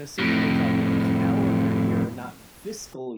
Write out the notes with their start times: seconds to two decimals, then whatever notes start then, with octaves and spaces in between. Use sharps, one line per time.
0.19 F2 A2